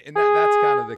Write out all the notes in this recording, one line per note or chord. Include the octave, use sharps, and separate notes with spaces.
G#4